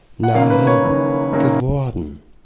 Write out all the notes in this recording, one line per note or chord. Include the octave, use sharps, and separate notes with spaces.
F#5
F#1 F#2 D#3 A#3 C#4 F5
B4
C#5
F#1 F#2 D#3 A#3 C#4
F#1 F#2 D#3 A#3 C#4